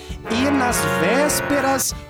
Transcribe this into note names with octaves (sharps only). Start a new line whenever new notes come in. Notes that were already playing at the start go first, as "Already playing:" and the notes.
F#2 F3 G#3
F#3 C#4 F4 A#4 C#5
F2 C3 F3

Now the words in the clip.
E nas vésperas